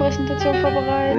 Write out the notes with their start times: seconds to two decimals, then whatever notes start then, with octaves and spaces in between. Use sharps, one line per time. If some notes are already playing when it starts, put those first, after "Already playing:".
Already playing: G1 F2 D3 G3 G#4
0.40 G4
0.53 F#4
0.66 G4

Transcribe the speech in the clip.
Präsentation vorbereiten.